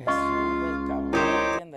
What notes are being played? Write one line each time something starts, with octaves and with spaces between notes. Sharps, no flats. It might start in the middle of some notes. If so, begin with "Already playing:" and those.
C#2 F4 D#5 F5 C#6
D#4 E4 G4 A#4 C5 C#5 D6